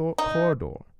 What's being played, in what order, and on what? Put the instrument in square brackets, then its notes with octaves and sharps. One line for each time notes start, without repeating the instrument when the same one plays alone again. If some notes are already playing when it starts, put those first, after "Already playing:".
[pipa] D#4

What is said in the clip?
Corridor，